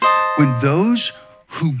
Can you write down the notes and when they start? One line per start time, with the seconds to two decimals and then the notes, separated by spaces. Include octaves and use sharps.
0.02 C5 D#5 A5